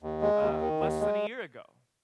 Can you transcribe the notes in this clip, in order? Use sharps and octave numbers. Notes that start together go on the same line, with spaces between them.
D#2
G#3
D#2
D#3
D#2
G#3